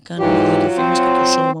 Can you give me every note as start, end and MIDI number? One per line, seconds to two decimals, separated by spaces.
0.19 0.66 44
0.19 0.66 52
0.19 1.52 54
0.19 1.52 65
0.19 0.66 67
0.77 1.51 60
0.77 1.51 72